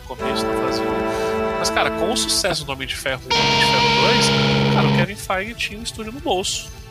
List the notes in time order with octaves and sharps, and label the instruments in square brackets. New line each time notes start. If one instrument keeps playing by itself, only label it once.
[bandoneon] A2 G3 [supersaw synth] A3 [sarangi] E4 [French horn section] A4
[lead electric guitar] C#2 A#4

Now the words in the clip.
começo, na fase 1. Mas, cara, com o sucesso do Homem de Ferro 1 Homem de Ferro 2, cara, o Kevin Feige tinha um estúdio no bolso.